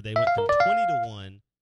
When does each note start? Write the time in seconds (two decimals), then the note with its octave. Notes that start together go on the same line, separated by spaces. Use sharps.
0.16 E5
0.27 F5
0.38 A#4
0.49 D5
0.60 F5